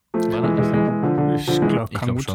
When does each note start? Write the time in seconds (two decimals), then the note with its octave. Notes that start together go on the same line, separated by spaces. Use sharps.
0.14 F3 A3
0.43 E3 G#3
0.58 E3 G#3
0.74 E3 G#3
0.88 E3 G#3
1.03 D3 F3
1.18 D3 F3
1.47 D3 F3
1.62 E3 G#3